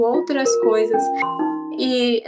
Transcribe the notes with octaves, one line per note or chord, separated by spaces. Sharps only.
F4
A#4
F4
C#4
C6
D#4